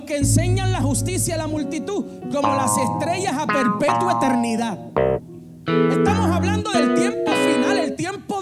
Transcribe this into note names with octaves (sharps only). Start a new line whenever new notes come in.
G#1 A2 C#4
G#2
G#3
A#2
C2
E3 B3 G#4 A4
F#2 E4
B3 F4 A#4 E5
C4 D#4 G#4 B4 C#5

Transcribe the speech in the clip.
que enseñan la justicia a la multitud, como las estrellas a perpetua eternidad. Estamos hablando del tiempo final, el tiempo